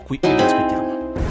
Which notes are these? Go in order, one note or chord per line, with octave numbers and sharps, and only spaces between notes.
F#3 D#4 E4 G#5
C4 G#4 B5